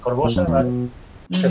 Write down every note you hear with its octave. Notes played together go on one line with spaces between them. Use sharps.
A#2
F#2
E2
B2